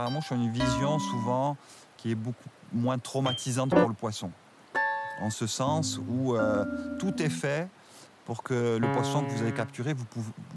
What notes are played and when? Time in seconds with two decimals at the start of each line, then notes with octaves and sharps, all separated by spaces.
0.07 G5
0.60 C2 C#4 D#5 B5
0.81 G3
3.26 G7
3.71 F3 F#3 D4 F#4 B4
4.75 C#5 A5
5.67 G#2 C4
6.39 E2 B3 C#4 D4 D5 F6
7.16 E3 B3
8.83 C#3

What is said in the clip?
à la mouche ont une vision souvent qui est beaucoup moins traumatisante pour le poisson. En ce sens où euh, tout est fait pour que le poisson que vous avez capturé, vous,